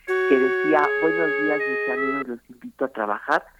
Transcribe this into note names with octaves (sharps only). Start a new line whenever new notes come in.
F#4 C#5
G#4
D#5
E5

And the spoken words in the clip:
que decía buenos días mis amigos, los invito a trabajar,